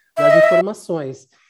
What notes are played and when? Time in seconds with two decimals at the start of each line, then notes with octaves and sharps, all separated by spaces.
0.17 E5
0.30 D#5
0.43 E5